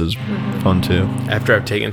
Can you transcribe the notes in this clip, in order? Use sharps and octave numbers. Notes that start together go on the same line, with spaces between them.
G#2 C3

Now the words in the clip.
is uh-huh. fun too. after I've taken